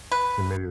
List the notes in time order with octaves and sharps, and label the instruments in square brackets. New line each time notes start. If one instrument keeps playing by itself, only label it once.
[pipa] B4